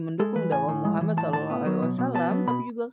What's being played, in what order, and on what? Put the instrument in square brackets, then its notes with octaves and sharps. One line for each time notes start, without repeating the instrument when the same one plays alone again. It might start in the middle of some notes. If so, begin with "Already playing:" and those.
[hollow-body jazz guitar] G#3 A4
E3 B4
A2 G#5
A2
G#3
E3
A2 A5
A2 A5
B3
F#3
B2
B2
B3 A5
F#3
B2 B5